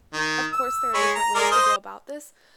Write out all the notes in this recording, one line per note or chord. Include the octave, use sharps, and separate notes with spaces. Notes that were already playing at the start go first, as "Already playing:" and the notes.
D#3
E6
G#3 C#5 B5
A#5
G#3 A#4 D5
C5 D#5 C6